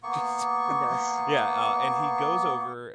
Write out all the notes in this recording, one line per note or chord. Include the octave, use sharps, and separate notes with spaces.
A#3 B3 C#6